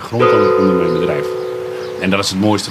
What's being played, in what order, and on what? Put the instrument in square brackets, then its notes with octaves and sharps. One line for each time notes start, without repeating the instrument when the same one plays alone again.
[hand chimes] F#4 A4 B4 C5 D#6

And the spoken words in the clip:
grond onder mijn bedrijf. En dat is het mooiste